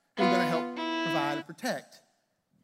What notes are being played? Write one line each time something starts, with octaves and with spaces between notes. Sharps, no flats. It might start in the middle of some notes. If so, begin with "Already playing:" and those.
B3 F4
E4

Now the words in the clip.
who are going to help provide and protect.